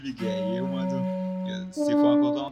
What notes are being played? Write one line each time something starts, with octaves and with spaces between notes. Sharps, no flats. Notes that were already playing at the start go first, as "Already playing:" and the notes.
F#3
D4